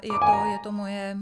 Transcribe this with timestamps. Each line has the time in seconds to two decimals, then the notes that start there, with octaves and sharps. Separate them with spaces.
0.10 D6
0.22 G#5
0.33 A#5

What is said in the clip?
je to, je to moje